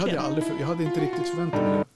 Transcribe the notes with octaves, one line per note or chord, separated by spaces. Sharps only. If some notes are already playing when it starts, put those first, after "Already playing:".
Already playing: B2
D#4
E4
E4
F4
F#4
F4
G2 D3 G3 D#4